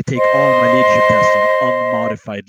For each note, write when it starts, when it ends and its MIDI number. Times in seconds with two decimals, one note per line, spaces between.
0.16 2.09 72
0.16 2.09 75
0.16 2.09 84